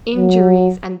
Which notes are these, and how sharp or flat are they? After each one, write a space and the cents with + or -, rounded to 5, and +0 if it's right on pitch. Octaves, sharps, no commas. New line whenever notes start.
F#3 -15